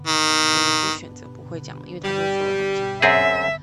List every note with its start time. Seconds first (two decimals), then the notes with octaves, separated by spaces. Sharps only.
0.07 D#3
2.04 G3
3.02 F#2 C4 G#4 E5